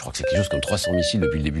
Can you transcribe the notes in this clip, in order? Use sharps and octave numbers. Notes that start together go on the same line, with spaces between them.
C5
D5
D5
C5
D5
D#5
D5
A#4